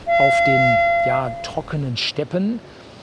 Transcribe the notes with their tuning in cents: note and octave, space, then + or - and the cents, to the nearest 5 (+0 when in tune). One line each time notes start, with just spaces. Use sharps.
F5 -35